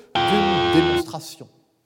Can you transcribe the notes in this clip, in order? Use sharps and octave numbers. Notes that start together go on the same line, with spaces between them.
F4 G5